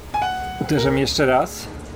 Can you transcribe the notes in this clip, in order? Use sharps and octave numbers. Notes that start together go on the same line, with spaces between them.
G#5
F#5
A#4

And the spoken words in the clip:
Uderzam jeszcze raz.